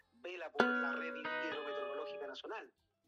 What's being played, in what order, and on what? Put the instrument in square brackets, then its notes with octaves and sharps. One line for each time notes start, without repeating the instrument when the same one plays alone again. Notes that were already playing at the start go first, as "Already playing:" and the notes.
[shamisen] B3 [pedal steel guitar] B4 C#5 F6
[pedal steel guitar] D#4 B4 D#5
G#4 D5 G#5